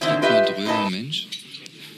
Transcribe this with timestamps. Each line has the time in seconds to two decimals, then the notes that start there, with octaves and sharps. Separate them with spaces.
0.01 D3 D#3 F#3 A3 C4 E4
0.22 F4 G4 B4 D#5 E5
0.65 F#2 A#2 D#4 B4 D#5 A5